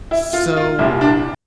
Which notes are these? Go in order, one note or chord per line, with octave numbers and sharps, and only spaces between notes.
E4
F4
F4
C2 A#2 G3 E4
D4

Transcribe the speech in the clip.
So,